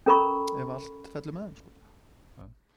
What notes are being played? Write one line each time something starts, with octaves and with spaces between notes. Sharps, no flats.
C#4 A4 A#4 A#5 B5 C#6